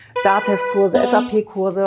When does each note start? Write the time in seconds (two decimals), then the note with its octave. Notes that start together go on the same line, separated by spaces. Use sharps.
0.16 B4
0.94 B3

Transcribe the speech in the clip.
DATEV-Kurse, SAP-Kurse.